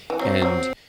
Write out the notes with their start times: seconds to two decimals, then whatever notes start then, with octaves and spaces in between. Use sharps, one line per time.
0.10 E3
0.19 F#3 C4
0.42 F#3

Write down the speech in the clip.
And